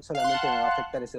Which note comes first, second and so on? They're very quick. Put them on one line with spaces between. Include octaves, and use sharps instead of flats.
F5 F#6 C6 F#5 A5